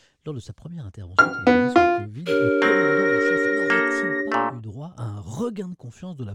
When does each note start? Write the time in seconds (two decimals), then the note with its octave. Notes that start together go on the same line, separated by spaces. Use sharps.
1.19 F6
1.47 B3
1.76 F4
2.27 D4 G4 A#4 C#5
2.62 F#3 C4 A#6
3.70 A#3 A4
4.32 A#2 A3